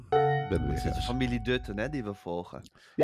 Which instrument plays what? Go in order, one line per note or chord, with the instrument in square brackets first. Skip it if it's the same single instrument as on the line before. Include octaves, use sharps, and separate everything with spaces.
[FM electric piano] C#3 F5 A#6 [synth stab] A4 [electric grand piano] F#5
[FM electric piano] G#1 D2 B2